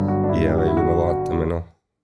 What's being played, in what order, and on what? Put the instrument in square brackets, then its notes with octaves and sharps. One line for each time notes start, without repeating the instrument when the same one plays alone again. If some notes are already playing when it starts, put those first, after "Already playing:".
Already playing: [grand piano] G1 G2 F#3
F#4
D4
E4
G4
F#4
E4
F#4
F#4